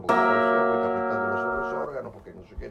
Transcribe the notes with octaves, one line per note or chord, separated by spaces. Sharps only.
F#3 A#3 E5